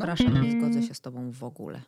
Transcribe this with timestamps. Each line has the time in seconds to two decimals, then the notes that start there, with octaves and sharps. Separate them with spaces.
0.20 B3
0.27 A2
0.35 C3
0.42 A#3